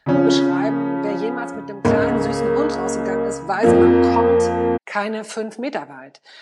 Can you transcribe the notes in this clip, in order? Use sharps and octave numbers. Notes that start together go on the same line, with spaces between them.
C#3 F3 C#4
C#2 C#3 A#3
F2 F3 A#3